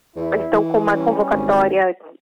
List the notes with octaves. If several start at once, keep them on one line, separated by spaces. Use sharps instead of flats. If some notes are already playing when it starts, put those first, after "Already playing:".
E2 E4
E3
G3 C#4
G#1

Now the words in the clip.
eles estão com uma convocatória